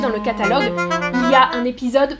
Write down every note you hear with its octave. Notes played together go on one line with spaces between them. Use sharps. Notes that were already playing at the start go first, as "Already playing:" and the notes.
Already playing: G#3
F3 F4
G#4
F4
E4
D4
B3
E4
F4
E4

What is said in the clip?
dans le catalogue. Il y a un épisode